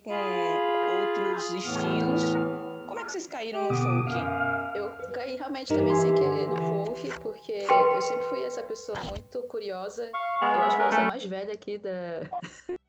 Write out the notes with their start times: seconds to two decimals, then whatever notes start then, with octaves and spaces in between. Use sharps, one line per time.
0.10 F4 G#4 F5 B5
1.64 E2 A2 E3 B3 F6
3.54 G4
3.70 B2 D3 D6 D#6
4.07 F#2 F5
5.70 G2 E3 D#4 G4 A#4
5.90 E5 G#5 C6
6.19 D3
6.43 E3
6.60 G4
7.69 B4 G5 C6
10.14 F5 C#6
10.41 G#3 B3
10.61 E5
10.79 C#4 A#4 B4
10.92 A3 C#4